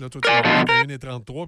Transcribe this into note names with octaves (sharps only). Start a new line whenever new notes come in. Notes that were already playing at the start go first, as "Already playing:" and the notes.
A#4 D5 G#5
B2 D3 F3 D#4 F4
A#4